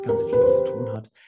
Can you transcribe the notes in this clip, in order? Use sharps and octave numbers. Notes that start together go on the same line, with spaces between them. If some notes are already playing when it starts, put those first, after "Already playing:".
Already playing: G4
A#4
B4
C5